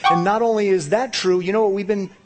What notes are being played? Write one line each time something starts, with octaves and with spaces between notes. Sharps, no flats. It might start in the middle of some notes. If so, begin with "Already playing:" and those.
F#5 G5 C#6 D6